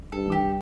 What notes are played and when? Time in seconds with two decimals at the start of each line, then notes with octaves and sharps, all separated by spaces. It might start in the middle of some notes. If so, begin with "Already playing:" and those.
0.12 G2 A4
0.32 G4